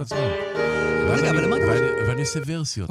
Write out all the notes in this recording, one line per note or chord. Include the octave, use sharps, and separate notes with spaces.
G3 G#3 D5
D#2 B2 G#3 G#4 A#4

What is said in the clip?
עצמם. רגע, אבל אמרת משהו... ואני עושה ורסיות.